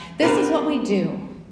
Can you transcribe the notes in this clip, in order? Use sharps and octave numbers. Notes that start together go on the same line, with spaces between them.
B3 C4 D4 G4 A#4 B4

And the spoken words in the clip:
This is what we do